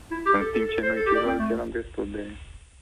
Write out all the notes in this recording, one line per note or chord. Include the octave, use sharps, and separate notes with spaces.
E4
G4
A4
A4
A4
C5
A4
G4
D5
C4
A3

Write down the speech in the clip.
În timp ce noi ceilalți eram destul de